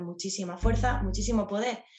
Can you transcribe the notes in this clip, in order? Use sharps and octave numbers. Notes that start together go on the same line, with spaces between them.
G1 G#3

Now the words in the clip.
muchísima fuerza, muchísimo poder